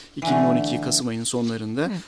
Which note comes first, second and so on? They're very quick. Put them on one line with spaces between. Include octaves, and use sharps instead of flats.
E3 D3 A3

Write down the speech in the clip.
2012 Kasım ayının sonlarında evet.